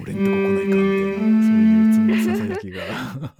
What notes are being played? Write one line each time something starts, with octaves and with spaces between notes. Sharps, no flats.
G3
G3
A3